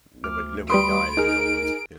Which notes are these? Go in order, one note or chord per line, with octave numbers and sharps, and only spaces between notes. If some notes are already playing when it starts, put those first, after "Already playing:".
D2 D6 F6
G3 B4 B5 C6 D#6 D7
D#4 G#4 A#4 F6